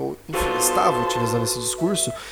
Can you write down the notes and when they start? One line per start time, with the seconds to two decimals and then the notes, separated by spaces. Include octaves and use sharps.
0.34 F4 F#4 A4 B4 C5 A5 C6
1.78 E5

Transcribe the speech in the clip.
enfim, estava utilizando esse discurso,